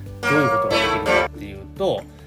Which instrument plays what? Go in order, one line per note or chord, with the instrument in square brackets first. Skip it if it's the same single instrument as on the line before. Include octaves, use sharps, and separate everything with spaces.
[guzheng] F#3 C#5 [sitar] A#3
[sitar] A3 E4 [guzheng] A4
[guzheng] D#3 F#3 B3
[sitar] F3 G3 [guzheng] A#3 D5 F#5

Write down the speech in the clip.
どういうことができるかっていうと、